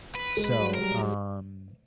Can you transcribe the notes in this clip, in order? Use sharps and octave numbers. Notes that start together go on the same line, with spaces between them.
B4
G#3
B4
F#3
A#4
G3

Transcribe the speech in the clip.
So um,